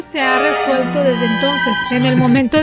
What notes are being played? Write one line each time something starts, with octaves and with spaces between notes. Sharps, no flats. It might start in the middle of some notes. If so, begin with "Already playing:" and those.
G#4 D5 D#5 F5 F#5
F3 B3
G#5 B5 G6
D3 G5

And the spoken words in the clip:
se ha resuelto desde entonces. En el momento